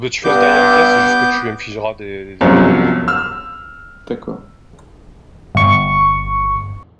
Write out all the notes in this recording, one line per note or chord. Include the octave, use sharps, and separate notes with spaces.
G2 B3 D6 G6
G1 C2 F#2 F3 F#3
E6 F6
G1 C#6